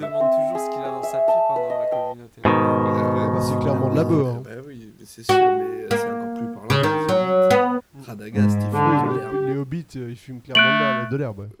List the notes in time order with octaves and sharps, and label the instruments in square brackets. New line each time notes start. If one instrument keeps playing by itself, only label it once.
[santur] E5
C4
G#4
C#5
E5
A5
B4
D#5
G5
[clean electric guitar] G#2 B2 D#3
[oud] F#4
A#3
C#3
D#3
F#3
B3
[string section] G#2
D3
G4
[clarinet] A3 [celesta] F#6 D7 F#7